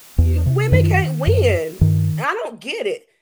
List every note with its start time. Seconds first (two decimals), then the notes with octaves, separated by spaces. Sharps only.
0.18 E2
0.46 C3
0.72 F#2 D#3
1.27 F#2
1.81 G2 D#3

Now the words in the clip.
Yeah. Women mm-hmm. can't win. I don't get it.